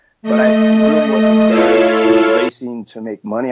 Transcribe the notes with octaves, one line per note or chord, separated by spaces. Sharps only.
A3 D#5
E4 F4 A4 C#5 E5 F5